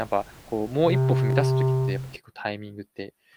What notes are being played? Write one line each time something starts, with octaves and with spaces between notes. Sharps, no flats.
C3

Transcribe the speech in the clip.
やっぱ、こう、もう一歩踏み出す時って、やっぱ結構タイミングって